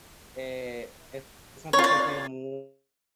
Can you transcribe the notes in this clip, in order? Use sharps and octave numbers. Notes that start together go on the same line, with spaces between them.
C#5
F4
D5